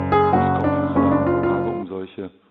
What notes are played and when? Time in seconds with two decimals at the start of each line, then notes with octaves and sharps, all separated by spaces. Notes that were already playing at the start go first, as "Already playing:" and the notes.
Already playing: F#1 F#2 C#3
0.12 G#4
0.32 F#1 F#2 C#3 F#4
0.64 D4
0.95 F#1 F#2 C#3 C#4
1.12 D4
1.27 F4
1.43 F4